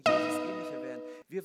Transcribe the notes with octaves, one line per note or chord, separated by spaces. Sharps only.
B3 D#4 D#5